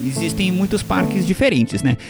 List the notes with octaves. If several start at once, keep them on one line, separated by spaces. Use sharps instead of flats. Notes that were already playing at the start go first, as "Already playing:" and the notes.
Already playing: C#4
A2 E3 A3
C#4
D3 A3 B3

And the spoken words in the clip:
Existem muitos parques diferentes, né?